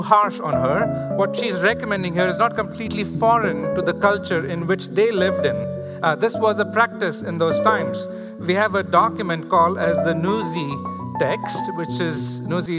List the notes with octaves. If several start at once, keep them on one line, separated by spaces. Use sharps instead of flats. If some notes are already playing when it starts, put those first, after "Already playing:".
Already playing: G#3
B3
E2 E5
C#3 E5
G#3 D5
C#5
B3 B4
C#5
E2
D3
E5
G#3 D5
E2
E2
D3
G#3 B4
C#5
E2
B4
F#2 C#5
C#3
F#3
B3
F#2 D5
C#5
D5
C#3
F#3
B3
G#2 E5
F#3
A3
G#2
G#2 D5
C#5
B4
F#3 C#5
A3
G#2
F#2
E3
B3
F#2
F#2 D5
E5
E3
B5
B3 A5
B5
F#2 C#6
C#6
B2 B5
A5
G#3 B5
G#5
B3 A5
B2
B2
G#3